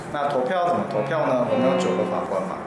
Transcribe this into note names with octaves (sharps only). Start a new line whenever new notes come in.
C#3
F#3 C4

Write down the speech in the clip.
那投票怎么投票呢？我们有九个法官嘛。